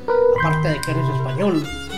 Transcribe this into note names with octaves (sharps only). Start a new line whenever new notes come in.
A#4 B4
D#3 B5 C6 G6
C3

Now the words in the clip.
Aparte de que eres español,